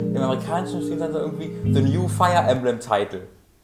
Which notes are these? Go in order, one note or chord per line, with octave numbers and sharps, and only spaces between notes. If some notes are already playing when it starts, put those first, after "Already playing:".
Already playing: A#2 F3 G#3 D4 A#4
A#4
G#4
G#2 D#3 G#3 B3